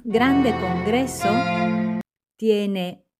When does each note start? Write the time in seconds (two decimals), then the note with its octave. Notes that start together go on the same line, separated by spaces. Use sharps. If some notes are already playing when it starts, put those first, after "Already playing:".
0.11 F2 C3 E3 A3 F#4 F#5
1.18 A2 F3 A3 F4 F5